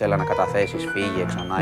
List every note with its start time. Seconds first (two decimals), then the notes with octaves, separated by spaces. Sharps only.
0.04 G#1
0.19 A#4
0.32 B4
0.47 E1
0.62 D7
0.74 E3
0.87 F#6
1.01 A3
1.15 A#1
1.39 G7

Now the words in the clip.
έλα να καταθέσεις, φύγε ξανά,